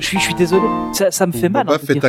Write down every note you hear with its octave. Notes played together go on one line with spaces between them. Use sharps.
A2 G5 A#5
F3 A#3 D#4 A5 C6